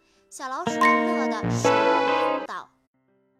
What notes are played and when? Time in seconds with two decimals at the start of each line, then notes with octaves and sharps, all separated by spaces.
0.67 A#3 D#4
0.81 C6 A#6 C#7
1.43 A#1
1.65 C#4 E4 A4 B4
2.08 D#4 C5